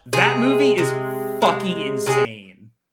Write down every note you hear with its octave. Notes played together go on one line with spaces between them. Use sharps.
C3 G#3 G#4
C3 G#3
C3 G#3
C3 G#3 G#4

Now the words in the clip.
That movie is fucking insane.